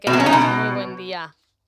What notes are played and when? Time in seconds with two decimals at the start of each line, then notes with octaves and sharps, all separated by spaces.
0.07 B2
0.13 F#3
0.20 C#4
0.26 D#4
0.33 B2